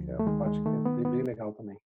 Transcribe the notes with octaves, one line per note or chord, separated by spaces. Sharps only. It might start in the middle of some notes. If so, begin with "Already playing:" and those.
Already playing: D2 F3
A3
D#3 G#3
G#3
D#3 A3
B3
B3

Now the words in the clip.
Que é a parte que é bem, bem legal também.